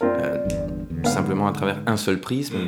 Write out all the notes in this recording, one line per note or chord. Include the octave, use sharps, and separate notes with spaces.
C4 F4 A#4 D5
G1 E2 G2
E2 D3
G#2 B3 F5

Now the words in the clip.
simplement à travers un seul prisme, mm.